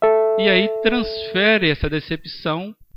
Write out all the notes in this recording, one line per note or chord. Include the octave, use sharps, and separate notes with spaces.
A4 E5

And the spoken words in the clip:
e aí transfere essa decepção